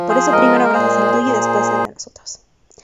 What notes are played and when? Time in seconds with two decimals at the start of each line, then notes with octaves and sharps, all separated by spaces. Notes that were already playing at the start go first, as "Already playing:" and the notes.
Already playing: F3
0.09 G#4 C5
0.32 G#3 A#4 D#5
0.56 C5
0.65 A#4
0.74 A#2 G#4 C5
1.25 A#2